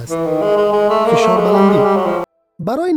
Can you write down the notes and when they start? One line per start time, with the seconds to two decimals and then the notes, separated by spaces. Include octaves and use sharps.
0.09 E3
0.26 D#3
0.42 G#3
0.57 G#3
0.73 G#3
0.89 A3
1.06 A#3
1.22 A3
1.37 G#3
1.54 G3
1.69 G#3
1.85 G3
1.96 F#3
2.06 F3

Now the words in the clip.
аст. Фишорбаландӣ. Барои